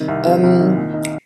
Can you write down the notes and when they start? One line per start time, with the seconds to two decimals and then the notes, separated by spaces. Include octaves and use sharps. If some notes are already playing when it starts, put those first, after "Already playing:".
Already playing: C3 D#3 G3
0.08 C2
0.26 C3
0.43 C2
0.60 D#3
0.76 A#2
0.94 D#4